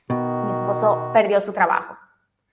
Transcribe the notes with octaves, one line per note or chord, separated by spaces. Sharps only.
B2 D#3 F#4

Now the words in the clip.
mi esposo perdió su trabajo.